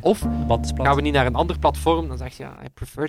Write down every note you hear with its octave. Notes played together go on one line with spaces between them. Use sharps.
D2 A#3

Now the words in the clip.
Of De gaan we niet naar een ander platform, dan zeg je, ja, I prefer